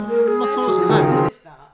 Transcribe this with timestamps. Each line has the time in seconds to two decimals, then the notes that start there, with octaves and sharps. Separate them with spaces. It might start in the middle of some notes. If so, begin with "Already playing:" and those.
Already playing: G#3
0.09 A#4
0.23 A#4
0.27 G#4
0.67 F#3
0.78 F3
0.89 D#3
1.00 C#3
1.11 C4